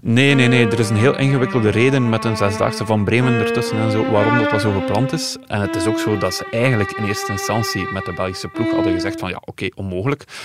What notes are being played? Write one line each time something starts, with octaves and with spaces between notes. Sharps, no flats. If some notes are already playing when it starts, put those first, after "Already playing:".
A#3
G3
G3
A3
A#3
C4
D4
C4
E4
G4
G4
E4